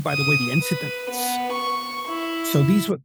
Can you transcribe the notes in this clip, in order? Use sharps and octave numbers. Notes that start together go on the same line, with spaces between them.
D#6
B4
B3
C#6
E4